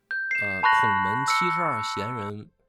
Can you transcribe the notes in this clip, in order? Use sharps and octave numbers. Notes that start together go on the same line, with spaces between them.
G6
C7 E7
A5 B5 C#6 F#6 A#6 F#7
E6 C#7